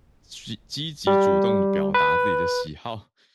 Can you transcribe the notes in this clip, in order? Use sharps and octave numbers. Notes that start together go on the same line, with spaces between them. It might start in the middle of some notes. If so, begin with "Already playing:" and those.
G3
B4